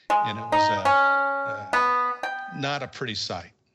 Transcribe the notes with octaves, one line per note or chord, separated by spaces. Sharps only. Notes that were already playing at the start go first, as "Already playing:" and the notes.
G#3
D#4
C#4
B3
G5